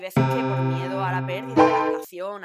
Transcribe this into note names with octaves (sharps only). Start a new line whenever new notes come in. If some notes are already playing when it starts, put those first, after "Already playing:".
C3
D#4 A4 B4 G5 C6